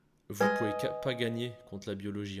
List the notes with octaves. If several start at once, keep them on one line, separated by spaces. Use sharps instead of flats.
G3 G#3 B4 D#5 G#5